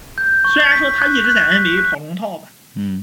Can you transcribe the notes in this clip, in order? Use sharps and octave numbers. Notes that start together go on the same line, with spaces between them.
G6
C#6
B6
F#6
F#6
B6
F#6